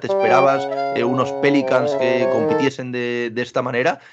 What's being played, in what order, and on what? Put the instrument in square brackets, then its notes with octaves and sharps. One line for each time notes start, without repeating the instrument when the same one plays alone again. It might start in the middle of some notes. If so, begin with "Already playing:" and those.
[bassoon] G3
[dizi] G5
[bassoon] F#3
[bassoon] C#3 [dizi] F#5
[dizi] E5
F5
F5
F#5
[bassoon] C3 [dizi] G5
[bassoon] D3 [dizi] F5
[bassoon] C#3 [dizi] E5
[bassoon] C3 [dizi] D5
[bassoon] C3 [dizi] C#5
[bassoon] D#3
[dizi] A4